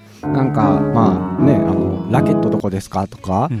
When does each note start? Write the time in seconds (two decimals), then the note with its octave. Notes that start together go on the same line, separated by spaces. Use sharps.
0.23 D2
0.62 D3 G#3 C#4
1.00 F#2
1.38 E3 G#3
1.76 F#2
2.14 E3 G#3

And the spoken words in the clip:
なんかまあねあのラケットどこですかとか、うん。